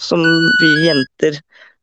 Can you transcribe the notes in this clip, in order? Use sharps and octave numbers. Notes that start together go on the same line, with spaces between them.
F#6
G#6